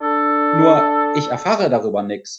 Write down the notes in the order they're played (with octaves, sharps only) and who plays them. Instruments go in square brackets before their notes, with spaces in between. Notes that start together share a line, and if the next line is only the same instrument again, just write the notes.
[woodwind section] D4 A4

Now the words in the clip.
nur ich erfahre darüber nichts.